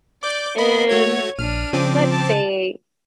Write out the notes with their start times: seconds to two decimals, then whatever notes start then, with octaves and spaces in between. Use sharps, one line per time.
0.23 D5 D6 G6
0.58 B3 D#5 B5
0.89 A3 F#4 C#5 G#6
1.39 A#1 D4 F6 D#7
1.73 C#3 F3 C4 D6
2.12 A5